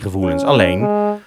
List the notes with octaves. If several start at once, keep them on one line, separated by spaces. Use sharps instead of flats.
C#4
G#3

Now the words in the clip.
gevoelens. Alleen,